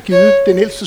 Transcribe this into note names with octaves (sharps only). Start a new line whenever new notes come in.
C#5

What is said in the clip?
givet den ældste